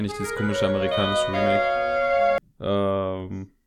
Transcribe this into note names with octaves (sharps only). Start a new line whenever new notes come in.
G#4
A#4
B4
F#3 A#4 C#5
F5
B2 B4 D#5
B2 C#5 F5
B3
G#3